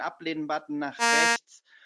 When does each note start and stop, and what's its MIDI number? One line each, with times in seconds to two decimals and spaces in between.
1.00 1.34 58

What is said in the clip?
Ablehnen-Button nach rechts,